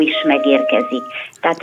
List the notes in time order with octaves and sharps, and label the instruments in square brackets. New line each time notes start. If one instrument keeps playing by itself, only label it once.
[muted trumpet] D#5